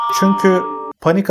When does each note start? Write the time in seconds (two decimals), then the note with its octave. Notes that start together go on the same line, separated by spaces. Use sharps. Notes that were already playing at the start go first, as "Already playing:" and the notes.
Already playing: A#5 D6
0.10 G4
0.25 D4
0.39 G4
0.55 A4
0.71 D4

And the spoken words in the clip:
Çünkü panik